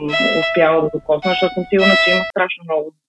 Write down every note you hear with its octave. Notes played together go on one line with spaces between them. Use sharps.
E5
F#5
E5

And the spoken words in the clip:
успяла да докосна, защото съм сигурна, че има страшно много